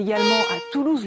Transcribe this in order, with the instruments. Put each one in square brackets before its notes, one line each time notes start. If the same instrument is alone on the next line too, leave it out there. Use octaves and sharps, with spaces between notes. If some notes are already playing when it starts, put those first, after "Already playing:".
[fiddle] A#4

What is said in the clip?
également à Toulouse.